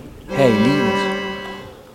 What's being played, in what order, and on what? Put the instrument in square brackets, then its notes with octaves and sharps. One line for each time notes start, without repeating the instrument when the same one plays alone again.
[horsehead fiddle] G3 C#5 [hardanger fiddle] C5 B5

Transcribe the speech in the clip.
her i livet.